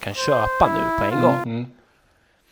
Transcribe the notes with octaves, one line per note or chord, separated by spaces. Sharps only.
C5
E4
F4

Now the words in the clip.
kan köpa nu på en gång.